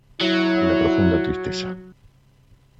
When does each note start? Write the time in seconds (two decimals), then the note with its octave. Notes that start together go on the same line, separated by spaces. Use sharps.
0.21 F#3 E4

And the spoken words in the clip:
y la profunda tristeza.